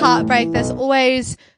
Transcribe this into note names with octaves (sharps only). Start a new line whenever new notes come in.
E3
A2
E3
B1